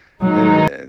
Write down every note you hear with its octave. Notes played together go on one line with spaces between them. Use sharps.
D#3 F#3 G#3 D#4